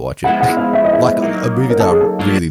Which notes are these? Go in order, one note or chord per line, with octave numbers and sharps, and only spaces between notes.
F3 G#3 B3 E4 F#5
F#5
F5
E5
D#5
E5
F#3 A#3 D#4
A#4
A4
G#4
A4
F#3 A#3 D4 F4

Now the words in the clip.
watch it. like a, a movie that I'm really